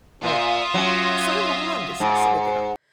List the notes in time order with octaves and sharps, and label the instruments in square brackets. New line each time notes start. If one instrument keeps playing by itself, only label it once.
[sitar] A#2 [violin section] F4 E5 D#6
[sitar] F#3 C#4
G#2